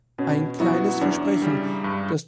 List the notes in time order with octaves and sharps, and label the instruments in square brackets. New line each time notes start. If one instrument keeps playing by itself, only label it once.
[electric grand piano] B2 [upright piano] C#4
[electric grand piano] F#3 B3 F#4 [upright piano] E4
[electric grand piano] E2 [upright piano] D4
[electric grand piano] C#3 G3
G2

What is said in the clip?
ein kleines Versprechen, das